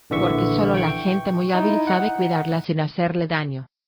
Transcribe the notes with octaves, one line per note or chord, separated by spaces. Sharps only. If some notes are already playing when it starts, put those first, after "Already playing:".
A#1 D3 E3 E5 C#6
G5 C#6
D#4 E4
F#5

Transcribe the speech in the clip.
porque solo la gente muy hábil sabe cuidarla sin hacerle daño.